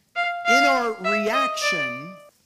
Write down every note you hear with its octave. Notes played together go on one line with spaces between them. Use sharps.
F5
F5
E5
D#5
D5